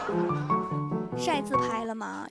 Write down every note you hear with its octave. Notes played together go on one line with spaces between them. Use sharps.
F3 G#3
D3 D6
F#3 A3 C#6
D3
F#3 A3
B2
G#3
B2 C#6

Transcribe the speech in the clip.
晒自拍了吗？